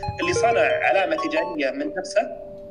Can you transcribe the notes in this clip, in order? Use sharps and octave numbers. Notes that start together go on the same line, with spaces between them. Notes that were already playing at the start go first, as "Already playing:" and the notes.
G#5
C6
A#4
A#4
D#5
F#5
D5
C#6
A5